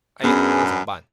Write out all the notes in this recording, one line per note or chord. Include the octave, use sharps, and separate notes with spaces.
F#2 B3 C#4 D4 G#4 B5